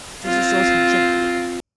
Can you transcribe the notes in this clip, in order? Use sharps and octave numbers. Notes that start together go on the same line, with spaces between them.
C4 F4